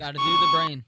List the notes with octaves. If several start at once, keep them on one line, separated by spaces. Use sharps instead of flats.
C#6